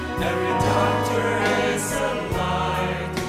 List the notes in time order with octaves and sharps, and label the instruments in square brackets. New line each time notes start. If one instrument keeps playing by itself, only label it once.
[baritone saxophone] B3
[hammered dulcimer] D3 A3 A#3
[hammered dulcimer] G3 [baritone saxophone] G#3